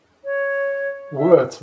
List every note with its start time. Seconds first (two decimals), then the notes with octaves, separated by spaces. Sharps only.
0.25 C#5
1.17 E5